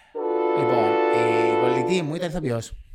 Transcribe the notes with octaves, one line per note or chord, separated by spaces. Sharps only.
D4 F4 F#4 A4 B4